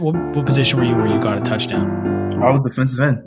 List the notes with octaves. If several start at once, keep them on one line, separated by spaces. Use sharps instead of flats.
D2 D3 F4
B1 A2 E3
F1 F2 C3 E3 F4
E4 G4
F4 A4
C2 B2 E4 G4
B1 B2
G1 G2 E3 F4
G1 G2 D3 F4
C3 E3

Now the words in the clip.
What, what position were you where you got a touchdown? I was defensive end.